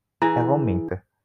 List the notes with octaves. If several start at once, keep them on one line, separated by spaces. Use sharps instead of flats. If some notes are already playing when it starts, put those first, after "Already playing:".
E3 E4 G#4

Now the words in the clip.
ela aumenta,